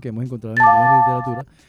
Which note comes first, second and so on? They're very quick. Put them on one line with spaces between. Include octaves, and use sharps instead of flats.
A6 A5 D6 F5